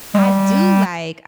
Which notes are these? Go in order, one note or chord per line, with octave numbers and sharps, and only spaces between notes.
G#3
G3